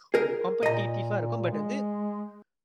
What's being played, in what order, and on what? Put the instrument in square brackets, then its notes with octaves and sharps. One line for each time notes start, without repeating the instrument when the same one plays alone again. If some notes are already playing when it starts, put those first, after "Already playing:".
[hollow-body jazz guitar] G#4 A#4
[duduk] A#2 [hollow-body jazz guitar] D#5 A#5
[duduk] G#3